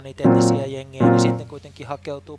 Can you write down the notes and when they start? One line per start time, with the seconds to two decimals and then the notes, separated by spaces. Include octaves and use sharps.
0.24 A#2 F#3 C4 F4
1.00 A#2 F#3 C4 F4